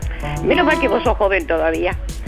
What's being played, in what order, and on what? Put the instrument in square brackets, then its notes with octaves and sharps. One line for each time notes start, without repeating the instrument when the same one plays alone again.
[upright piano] D3
E3
[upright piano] F3 [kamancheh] E4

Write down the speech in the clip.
Menos mal que vos sos joven todavía.